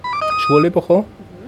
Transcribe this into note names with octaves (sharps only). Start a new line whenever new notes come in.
B5
D6
D#5
D#6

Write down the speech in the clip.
Schule bekommen,